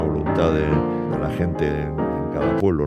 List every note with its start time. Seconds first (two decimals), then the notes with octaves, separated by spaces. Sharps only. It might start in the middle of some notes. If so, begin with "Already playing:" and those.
Already playing: G2 D#3 F#3 A3 D4
0.26 F#2 D#3 G3
0.69 D3 F3 A#3
1.12 D#3 G3 C4
1.55 G3 C4 D#4 G#4
1.98 C#3 F#3 A#3 D#4 G#4
2.41 A2 E3 A3 C4 E4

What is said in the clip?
voluntad de, la gente en, cada pueblo